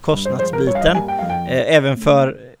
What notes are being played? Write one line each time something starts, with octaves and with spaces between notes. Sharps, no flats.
G2
C5
F3 G#3 C5
A#4
G2 C#5
F5
D#5
G3 A#3 G#5
G5
F2 F5
G5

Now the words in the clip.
kostnadsbiten. Eh, även för